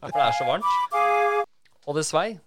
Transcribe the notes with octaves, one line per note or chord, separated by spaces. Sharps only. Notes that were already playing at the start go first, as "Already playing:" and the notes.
F5 G#5
B5 D6
G#4 F5 D6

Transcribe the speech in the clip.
For det er så varmt. Og det svei,